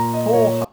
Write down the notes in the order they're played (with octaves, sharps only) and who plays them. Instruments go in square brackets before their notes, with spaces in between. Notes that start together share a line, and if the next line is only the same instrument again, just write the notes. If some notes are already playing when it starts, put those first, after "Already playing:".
Already playing: [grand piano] A#2 A#5
D#5
A#2 C#5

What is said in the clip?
党